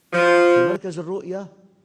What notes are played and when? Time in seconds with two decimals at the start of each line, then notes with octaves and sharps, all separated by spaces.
0.13 F3